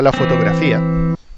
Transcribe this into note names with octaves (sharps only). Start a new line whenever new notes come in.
E3 C4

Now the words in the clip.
a la fotografía.